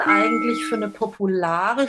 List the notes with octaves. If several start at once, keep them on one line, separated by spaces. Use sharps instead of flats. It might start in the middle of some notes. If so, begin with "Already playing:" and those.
D#4 E6 C7 C#7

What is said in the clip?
eigentlich für eine populare